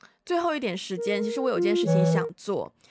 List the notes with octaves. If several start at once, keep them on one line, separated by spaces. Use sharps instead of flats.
A#4
F4
E3 C#5
A#4